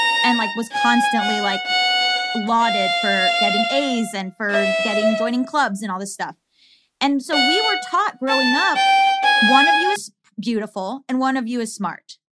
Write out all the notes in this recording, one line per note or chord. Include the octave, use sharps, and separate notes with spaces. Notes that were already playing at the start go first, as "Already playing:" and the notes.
Already playing: A#5
G#5
F#5
F#5
F5
E5
F#5
A5
G5
G#5